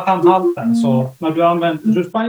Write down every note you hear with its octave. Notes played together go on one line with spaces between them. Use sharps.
F4
F4
A#3
A3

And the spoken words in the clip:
att han haltar, så när du använder, du sprang